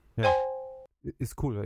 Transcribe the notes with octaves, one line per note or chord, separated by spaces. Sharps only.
C5 G5 G#5 C6